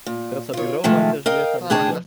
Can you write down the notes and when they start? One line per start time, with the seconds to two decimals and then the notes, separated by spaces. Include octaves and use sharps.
0.06 A#2
0.53 F4 C#5
0.84 C3 D#3 F3 G#3 A3
1.26 A#4 D#5 F5 G5
1.70 A2 D4 G#4 G5 A5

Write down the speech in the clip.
Praca To- biurowa też, nie? Tam Tak, tak, tak.